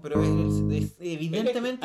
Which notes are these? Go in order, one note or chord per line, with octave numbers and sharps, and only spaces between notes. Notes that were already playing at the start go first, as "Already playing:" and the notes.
G#1 G#2